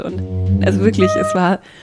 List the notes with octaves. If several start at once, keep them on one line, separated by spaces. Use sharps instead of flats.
F#2
G2
D#5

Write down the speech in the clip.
Und also wirklich, es war